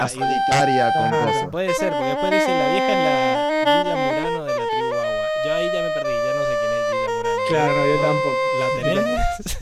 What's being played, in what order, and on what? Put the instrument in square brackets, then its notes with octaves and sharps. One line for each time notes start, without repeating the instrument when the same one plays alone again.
[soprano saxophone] G5
A#4
A4
C5
D#4
D4
C4
D4
D#4
C4
D4
D#4
D4
D4
C4
D#4
A#4
D5
A#4
A4
A#4
D5
D#5
D5
C5
A#4
A#4
C5
A#4
C5
D#5
D5
D#5
F5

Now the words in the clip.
la Y- solitaria con Claro. cosas. Puede ser, porque después dice la vieja es la Gilla Murano de la tribu Agua. Yo ahí ya me perdí, ya no sé quién es Gilla Murano. Claro, ¿Vos- no, yo tampoco. ¿La tenés?